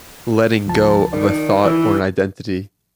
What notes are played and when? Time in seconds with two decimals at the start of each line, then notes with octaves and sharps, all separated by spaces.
0.66 C#2 F3 A5
1.13 D#3 D5
1.64 E3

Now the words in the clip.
letting go of a thought or an identity